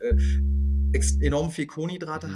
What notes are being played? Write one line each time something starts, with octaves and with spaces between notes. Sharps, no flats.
C#2